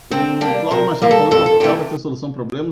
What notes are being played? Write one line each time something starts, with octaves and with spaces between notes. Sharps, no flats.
C3 C4
G3 A#3 D4
C3 A#4
G3 A#3
A4
F2 A4
A4
C3 E3 A3 G4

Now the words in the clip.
O Cláudio Machado falou que a FPEL vai ter solução para problemas.